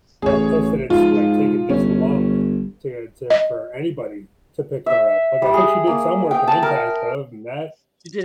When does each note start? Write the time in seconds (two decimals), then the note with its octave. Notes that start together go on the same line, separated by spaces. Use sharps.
0.22 A1 G#4 C#5
0.90 G#2 F3 F4
1.70 G1 C#4
3.30 D#5
4.86 E5
5.42 G3
5.54 G#4
5.87 A#3
6.31 G5
6.48 A5
6.63 A#4